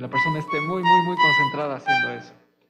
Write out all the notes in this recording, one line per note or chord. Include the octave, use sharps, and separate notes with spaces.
B5
C#6
A#5
B5
G5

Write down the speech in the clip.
la persona esté muy, muy, muy concentrada haciendo eso.